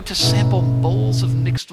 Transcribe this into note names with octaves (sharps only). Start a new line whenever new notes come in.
G#2 B2 A3 B3 C#4 E4